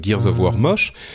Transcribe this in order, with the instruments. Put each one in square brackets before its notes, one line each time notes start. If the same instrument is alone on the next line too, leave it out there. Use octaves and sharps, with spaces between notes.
[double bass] A#2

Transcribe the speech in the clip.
Gears of War moche,